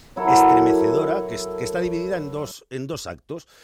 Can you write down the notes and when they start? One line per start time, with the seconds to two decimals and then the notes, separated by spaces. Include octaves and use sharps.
0.16 F#3 E4 A4 A#4